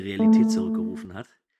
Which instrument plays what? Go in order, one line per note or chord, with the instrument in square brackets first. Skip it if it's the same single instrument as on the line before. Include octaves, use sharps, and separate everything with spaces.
[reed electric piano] A3